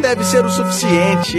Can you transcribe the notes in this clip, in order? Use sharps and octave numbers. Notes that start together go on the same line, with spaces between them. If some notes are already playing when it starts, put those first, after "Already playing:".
F#3
F3